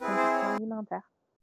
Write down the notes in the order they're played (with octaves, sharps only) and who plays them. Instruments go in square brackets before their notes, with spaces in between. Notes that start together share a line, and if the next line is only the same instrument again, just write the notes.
[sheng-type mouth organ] C4 E4 G#4 B4
C5
C#5